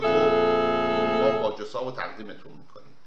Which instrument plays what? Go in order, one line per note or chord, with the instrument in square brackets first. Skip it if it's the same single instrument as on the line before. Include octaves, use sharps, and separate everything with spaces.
[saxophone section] F2 A#2 G#4 A4 E5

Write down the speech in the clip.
خب ما با و تقدیمتون